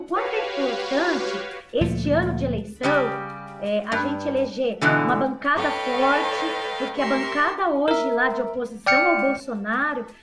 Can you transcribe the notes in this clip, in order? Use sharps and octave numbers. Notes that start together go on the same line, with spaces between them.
F#4 G4 B4 C#5 F5
D2 A#2 F3 A3
C#3 G3 G4
G2
G#2 B2 D3 E3
A4 B4 C#5 D#5 F5 G5
G4 A#4 E5 C6 C#6
A#4 E5
D5 G5 F6 C#7